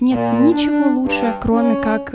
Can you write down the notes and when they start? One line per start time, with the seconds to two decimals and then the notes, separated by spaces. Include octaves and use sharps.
0.11 A#2
0.52 D4
1.05 G2
1.52 C#4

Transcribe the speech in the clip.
нет ничего лучше, кроме как